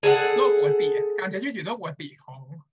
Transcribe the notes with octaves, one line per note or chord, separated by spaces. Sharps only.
G#4 A4 D5 F#5